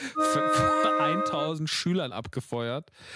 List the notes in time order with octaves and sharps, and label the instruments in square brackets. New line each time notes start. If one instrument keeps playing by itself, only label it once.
[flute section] D#4 C5 D#6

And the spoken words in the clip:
vor 1000 Schülern abgefeuert,